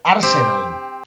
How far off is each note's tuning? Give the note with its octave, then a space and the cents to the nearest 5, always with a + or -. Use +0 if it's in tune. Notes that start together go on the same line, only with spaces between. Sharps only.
C4 +0 G4 +25